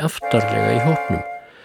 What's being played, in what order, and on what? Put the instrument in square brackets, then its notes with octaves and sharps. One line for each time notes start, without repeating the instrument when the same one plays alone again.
[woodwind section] D3 C#4 A4 C5 D5 F5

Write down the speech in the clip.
aftarlega í hópnum